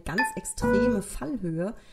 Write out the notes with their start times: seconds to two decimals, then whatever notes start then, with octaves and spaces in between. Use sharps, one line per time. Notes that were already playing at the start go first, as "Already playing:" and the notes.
0.18 A5 A6
0.62 G#1 A#3 B4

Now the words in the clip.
ganz extreme Fallhöhe,